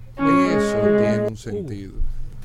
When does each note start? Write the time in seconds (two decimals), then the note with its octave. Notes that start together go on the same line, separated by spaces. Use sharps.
0.19 C#4
0.48 G#3
0.78 G#3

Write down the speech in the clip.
Eso tiene un sentido.